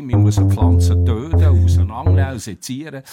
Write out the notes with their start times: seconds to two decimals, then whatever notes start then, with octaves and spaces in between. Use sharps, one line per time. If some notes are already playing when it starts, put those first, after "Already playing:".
0.13 G#2
0.37 G2
0.61 F2
1.33 F2
2.06 F#2